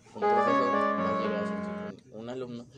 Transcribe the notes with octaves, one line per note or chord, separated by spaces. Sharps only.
G#3 G#4
D5
C#4 C#5
C#5
G#3 D5
F#2 C#5
G#3